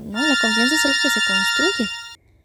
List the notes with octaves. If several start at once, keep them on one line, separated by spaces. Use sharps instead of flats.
A#5 F6 A6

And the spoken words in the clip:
No, la confianza es algo que se construye.